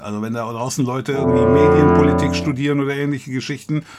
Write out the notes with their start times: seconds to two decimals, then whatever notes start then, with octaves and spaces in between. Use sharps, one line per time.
1.13 F2 A2 D3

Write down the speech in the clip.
Also wenn da draußen Leute irgendwie Medienpolitik studieren oder ähnliche Geschichten,